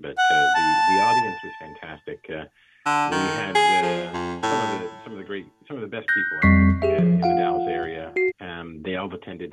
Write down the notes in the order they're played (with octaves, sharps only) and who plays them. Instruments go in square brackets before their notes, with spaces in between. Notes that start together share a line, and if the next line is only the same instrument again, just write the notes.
[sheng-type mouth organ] F#5
A5
[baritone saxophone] D3
D#3
G#4
F3
F2
A2
[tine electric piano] F#6 G6 A#6
F2 G3 C4 C#6 B6 C7
G4 G#4 E5
F3
F4 F5 F#5
F#4 C7